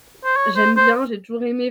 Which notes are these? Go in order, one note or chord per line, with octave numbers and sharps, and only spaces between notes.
C5
C#5
C5
C5